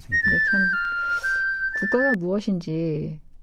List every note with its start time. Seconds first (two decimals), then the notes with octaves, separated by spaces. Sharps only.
0.12 A#6
0.23 A6
0.48 G6
0.73 F6
1.23 G6
1.74 A6
1.98 A6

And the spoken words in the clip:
생각이 듭니다. 네, 참 국가가 무엇인지